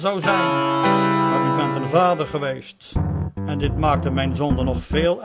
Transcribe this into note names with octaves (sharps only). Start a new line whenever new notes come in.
C#3 E4 C#5 A5 F6
G3 B4 G5
E2 G2 D3 F#3
G2
B1 F#2 A#2
F2 E3 F3
A#1 E2 F3 B3
C#2 F#3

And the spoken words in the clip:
zou zijn, maar u bent een vader geweest, en dit maakte mijn zonde nog veel